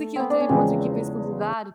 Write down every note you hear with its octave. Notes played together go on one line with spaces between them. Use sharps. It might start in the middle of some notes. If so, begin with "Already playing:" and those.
Already playing: A3 A4
B3 C4
D4
C#4
E2 C#3 F3 G#3 C4